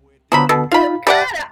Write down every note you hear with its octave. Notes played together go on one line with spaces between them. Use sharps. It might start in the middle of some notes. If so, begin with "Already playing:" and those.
D3 F3 F#3 B3 B5
B2 A4
D#4 F4 F5 B5
G3 D5 E5 F#5 G5 A5